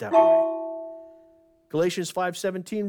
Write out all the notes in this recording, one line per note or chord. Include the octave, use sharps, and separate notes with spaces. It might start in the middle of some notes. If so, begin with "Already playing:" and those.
E4 F#4 E5 A5 C#6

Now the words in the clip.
that way. Galatians 5:17